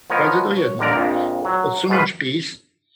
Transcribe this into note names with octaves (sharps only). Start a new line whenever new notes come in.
F3 B3 A#4 C#5 D#5
C#5
D#2 D3 A#4 D5 A#5
A#1 F2
F#3
G#2 B2 F4 B4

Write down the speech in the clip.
Radzę do jedną. Odsunąć PiS